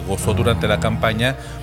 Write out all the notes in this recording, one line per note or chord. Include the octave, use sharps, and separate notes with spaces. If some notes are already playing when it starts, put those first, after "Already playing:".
F#2
E2